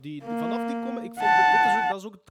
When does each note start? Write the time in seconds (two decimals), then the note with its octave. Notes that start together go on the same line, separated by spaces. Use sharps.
0.24 A#3
1.20 F#5 A5